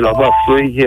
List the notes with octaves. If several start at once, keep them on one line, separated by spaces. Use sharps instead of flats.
E5
C6
A5